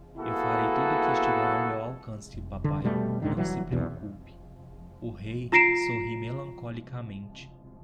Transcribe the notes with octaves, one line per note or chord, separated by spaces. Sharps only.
A#3 B3 E4 F#4 G#4 A4
D3
B2 G3 A3
C#2 G#2 D3 D#3
E3 F#3 G3
E1 B1 E2
F4 A#5 A#6 C7 D7 E7